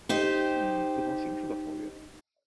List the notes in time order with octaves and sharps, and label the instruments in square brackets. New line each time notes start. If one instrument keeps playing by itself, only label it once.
[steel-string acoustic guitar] D#4 G4 C5